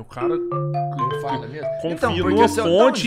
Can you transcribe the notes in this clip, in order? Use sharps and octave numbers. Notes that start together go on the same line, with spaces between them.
F4
D3
F5
C6
A4
A#5
E5
F#2
D4